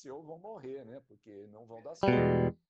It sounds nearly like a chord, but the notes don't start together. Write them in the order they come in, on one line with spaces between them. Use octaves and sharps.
G3 B2 G#3 E2